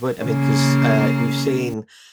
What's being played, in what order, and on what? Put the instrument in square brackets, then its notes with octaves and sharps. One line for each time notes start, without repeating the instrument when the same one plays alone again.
[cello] C#3 A#3